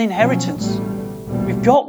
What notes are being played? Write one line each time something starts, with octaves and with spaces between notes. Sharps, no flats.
B2 F3 F#3 C#4
A1 B2 D3 G3 A3
A#1 D#2 B2 F3 G3 A3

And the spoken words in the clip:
inheritance. We've got